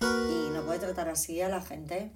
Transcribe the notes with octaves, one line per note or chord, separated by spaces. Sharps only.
A#3 F#4 A#4 B4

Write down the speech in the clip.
y no puede tratar así a la gente.